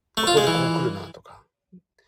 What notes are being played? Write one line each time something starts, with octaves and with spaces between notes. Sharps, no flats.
A3
F4
G#3
E3